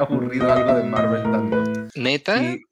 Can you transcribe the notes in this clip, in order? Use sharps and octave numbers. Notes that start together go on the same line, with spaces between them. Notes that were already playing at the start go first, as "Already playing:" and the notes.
B2
B2 D#5
E5
D#5
B2 E5
A2 D#5
A2 A#4
A2 B4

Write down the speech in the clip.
aburrido algo de Marvel tanto. ¿Neta?